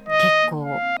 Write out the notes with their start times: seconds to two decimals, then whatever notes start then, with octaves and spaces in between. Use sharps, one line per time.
0.08 D#5
0.64 F5